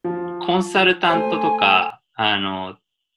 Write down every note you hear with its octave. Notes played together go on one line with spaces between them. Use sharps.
F3
A3 C5 G#5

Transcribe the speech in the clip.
コンサルタントとか、あの、